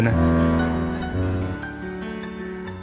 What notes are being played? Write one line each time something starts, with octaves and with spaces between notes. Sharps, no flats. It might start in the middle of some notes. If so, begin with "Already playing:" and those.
E2
F#2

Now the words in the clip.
né?